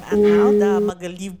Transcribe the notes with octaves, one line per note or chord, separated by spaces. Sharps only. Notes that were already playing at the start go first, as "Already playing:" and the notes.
G#3